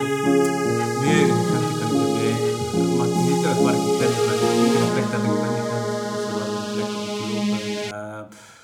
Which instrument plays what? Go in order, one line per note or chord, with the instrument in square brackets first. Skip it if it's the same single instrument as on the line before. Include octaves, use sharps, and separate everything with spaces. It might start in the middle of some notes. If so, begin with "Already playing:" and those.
Already playing: [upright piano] C#3 [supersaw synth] G#4
[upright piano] F3 C#4 F4
A#2
F3 G#3
D#3
C#4 F4
[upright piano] A#2 [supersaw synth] G#4
[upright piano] F3 C#4 F4
[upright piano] F3 [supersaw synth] G#4
[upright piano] G#3 C#4 F4
[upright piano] A#2 [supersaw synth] A#3
[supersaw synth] F3 [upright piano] A#3 F4
[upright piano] A#2 [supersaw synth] G#3
[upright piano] A#3 D#4